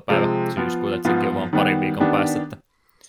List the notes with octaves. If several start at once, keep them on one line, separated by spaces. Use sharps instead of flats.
C3 F3 G#3 C4
F3 B3 F4
G#2 F3 B3 F4
D#3 G3 B3
D#3 B3 D4 G4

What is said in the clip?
päivä syyskuuta, että sekin on vaan parin viikon päässä, että